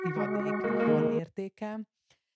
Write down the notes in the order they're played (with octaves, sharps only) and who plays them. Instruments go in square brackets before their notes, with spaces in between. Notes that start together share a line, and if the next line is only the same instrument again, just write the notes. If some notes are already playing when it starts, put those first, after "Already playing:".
Already playing: [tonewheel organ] F#4
G#3
F#4
[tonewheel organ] G#3 [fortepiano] A#3
[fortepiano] A#3
[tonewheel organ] D#3 [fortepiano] G#3